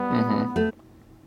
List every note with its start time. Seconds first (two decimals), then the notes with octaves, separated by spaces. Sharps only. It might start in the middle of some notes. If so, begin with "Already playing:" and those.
Already playing: G3 B3
0.56 A3